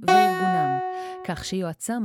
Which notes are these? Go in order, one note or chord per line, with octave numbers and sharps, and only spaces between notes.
F#4